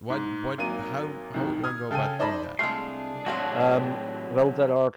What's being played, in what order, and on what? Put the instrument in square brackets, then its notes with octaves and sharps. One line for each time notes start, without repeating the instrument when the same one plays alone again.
[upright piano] G#2
G#1 F#3 A#3 D#7
C2 A2 D#3
D#6 F6 G#6
C#3 A4 G5 G#5 D#7
D#4 C5 D5 D#5 A5 B5
[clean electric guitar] C2 F5 C6 [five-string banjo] G#3 A3 [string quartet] D4 G#4
[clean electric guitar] A2 F#4 [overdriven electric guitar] C3 F#3 [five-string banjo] G#3 C4 F5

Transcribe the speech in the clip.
What what how how would one go about doing that? Um, well, there are